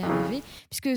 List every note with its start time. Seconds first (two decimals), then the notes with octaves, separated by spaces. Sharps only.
0.03 F2
0.06 E3
0.09 C#3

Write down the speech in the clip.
arriver, puisque